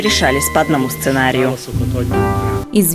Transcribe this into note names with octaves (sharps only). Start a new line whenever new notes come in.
D#2 C6 B6
A1 E2 C3
G2 G4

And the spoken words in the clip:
решались по одному сценарию. Из